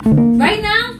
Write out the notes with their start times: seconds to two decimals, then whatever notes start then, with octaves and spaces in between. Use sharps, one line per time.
0.06 A3
0.12 D3
0.18 A#3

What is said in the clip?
Right now,